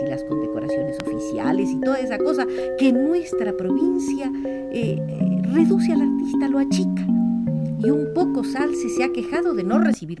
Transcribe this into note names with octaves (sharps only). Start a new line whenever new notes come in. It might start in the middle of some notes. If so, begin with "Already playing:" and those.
Already playing: D#4 C#5
D#4
C#5
D#4
C4
C5
F#4
C5
C5
F#4
C#4
C#4
C5
D#3
F#3
A#3
C#4
C#4
F#3
A#3
D#3
A4
C#4
F4
F4
F4
A3